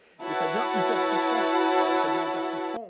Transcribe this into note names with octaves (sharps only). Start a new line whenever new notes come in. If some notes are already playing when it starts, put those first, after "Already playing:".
E4 F#4 B4 C#5 F#5 A5